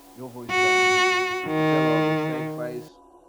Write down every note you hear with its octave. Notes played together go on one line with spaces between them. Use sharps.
F#4
D#3